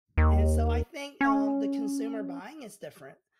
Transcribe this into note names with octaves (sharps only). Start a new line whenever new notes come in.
D#2
C#4